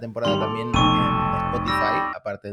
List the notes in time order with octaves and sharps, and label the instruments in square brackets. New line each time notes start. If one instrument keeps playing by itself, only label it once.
[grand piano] G#1 G3 F7 [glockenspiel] C6
[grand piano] A4 D6
[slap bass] F1 [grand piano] B1 F2 [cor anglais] A4 [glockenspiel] C#6 D#7
[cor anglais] G3 [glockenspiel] E6 A#6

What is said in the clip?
temporada también en Spotify, aparte